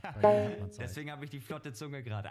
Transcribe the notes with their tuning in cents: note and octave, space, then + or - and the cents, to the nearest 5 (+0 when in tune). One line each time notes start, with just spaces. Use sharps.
G#3 +5